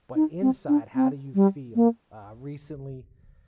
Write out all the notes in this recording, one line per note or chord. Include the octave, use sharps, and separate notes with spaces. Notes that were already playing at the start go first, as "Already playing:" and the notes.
D#4
C4
D4
C4
G3
A#3